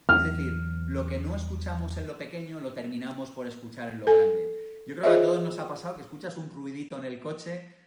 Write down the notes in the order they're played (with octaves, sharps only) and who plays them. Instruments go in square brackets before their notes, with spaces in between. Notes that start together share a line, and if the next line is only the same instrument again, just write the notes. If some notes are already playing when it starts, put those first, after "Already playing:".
[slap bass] E2 E3 F#3 [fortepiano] F6
[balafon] A4 G#5
F4 G#4 C5 C#5 D#5 E5